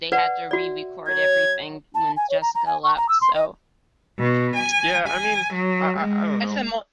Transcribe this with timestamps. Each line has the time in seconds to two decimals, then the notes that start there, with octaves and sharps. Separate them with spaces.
0.12 B4 D5 F#5
0.51 F#4 D5 E5
1.08 F#3 C#5 G#6
1.94 A5
2.16 G#5
2.29 C#5
2.41 A#5
2.54 A#5
2.66 G#5
2.83 C#6
2.96 A#5
3.08 E6
3.21 C6
3.34 D#5
4.19 B2
4.55 G#5
5.07 G#5
5.53 F#3
5.99 G#3